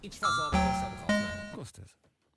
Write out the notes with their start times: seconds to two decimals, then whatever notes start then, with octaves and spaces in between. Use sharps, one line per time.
0.23 D6 E6 F6
0.52 D2 F#3 G5
1.09 G#3 D#5